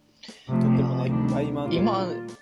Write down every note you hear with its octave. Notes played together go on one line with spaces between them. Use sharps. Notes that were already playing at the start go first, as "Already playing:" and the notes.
C3 F3 A3
D2 C3 D#3 G3 D4
A#2 G3 A#3 F4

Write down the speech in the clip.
まあ、とってもね、大満足。今、